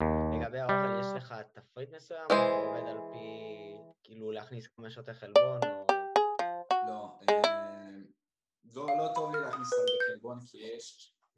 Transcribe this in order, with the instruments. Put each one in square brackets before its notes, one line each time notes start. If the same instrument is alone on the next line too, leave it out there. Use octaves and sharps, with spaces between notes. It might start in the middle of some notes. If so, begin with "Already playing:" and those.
[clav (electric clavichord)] D#2
G3
[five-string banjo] E3 G#3 C5
[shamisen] D5
D4
G4
G#4
F3
F#4
G#3
E4
[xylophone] F5
B5
F6
D#6
B4
G7
G6